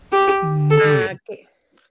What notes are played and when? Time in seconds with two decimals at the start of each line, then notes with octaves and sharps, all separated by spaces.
0.13 G4
0.70 A4